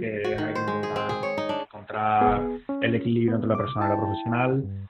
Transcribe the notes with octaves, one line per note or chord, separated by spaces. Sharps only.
F#4
D#3
C5
G#3
G#4
C4
G#4
C#5
D#4
D4
B3 G#4
C#4
B3
D6
E4 G5 A5
G2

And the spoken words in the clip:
que, hay que intentar encontrar el equilibrio entre la persona y la profesional,